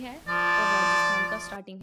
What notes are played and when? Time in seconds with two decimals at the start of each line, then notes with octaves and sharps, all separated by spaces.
0.28 F3 D5